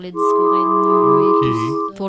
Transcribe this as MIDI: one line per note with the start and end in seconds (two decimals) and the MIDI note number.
0.14 1.86 64
0.14 1.86 68
0.14 1.86 84
0.14 1.86 86